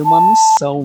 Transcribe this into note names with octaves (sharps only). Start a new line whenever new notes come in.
A5